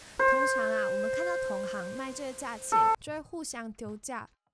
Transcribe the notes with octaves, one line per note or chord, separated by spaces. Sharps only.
C5
A4